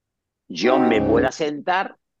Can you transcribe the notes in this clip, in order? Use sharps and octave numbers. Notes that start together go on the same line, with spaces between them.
C4 D#4 F#4 G4
D2 G#2 C#3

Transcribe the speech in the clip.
yo me pueda sentar